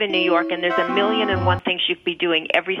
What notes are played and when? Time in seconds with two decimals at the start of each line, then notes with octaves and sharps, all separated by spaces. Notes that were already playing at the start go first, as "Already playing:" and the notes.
0.10 E4 C#5
0.69 C5 E5 F#5
0.88 B3 C4 E4 F#4
1.33 G2 C#5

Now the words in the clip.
in New York and there's a million and one things you could be doing every